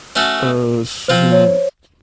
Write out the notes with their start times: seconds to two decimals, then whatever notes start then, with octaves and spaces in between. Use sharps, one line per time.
0.16 A3 C#4 F#4 A4
1.08 F3 C4 F4 C5
1.32 C#5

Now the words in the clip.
Äh, es, ist ein,